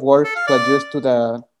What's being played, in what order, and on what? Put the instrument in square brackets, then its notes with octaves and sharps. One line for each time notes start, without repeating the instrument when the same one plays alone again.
[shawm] A4
F5
D5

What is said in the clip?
work to adjust to the